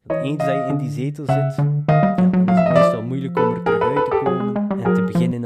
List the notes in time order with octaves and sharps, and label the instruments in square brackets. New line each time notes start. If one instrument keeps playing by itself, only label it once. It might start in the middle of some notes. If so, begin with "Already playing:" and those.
[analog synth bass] E3 [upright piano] C#5 D#5
[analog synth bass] D#3
E3
[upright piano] D#5 F5
[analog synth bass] D3
[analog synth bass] C#3 [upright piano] E5 F#5
[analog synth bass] D3
[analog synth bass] D#3 [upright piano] D#5 F5
[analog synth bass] G3
F#3
F#3
[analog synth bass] F#3 [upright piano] F5
[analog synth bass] F3 [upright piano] E5
[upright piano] D#5
[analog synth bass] E3
[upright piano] D5 E5
[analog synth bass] F3
[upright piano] A4 B4
G#4 A#4
A4 B4
A4 B4
G4 A4
[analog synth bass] F#3 [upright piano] G#4
[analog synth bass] G#3
G#3
G3
[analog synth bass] F#3 [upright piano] G#4 A#4
[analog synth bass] F3